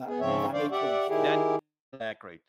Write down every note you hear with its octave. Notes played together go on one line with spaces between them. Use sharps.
B3 G#4
G#2 C#3 F3 C4 C#5 E5
C5 D5 F5
G4 D5 E5 F#5
D#3 E4 G4 G#4